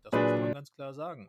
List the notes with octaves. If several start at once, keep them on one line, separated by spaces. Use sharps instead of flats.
A#2 F#3 D4 G#4 B4